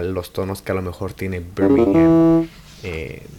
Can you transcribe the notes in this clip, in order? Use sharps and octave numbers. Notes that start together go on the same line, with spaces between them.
G2
C#3
A#2
G2
E3